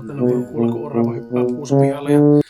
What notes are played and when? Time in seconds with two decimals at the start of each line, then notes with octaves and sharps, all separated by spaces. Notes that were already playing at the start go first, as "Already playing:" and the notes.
0.20 B2
0.57 A#2
0.94 A#2
1.32 B2
1.71 C#3
2.07 D3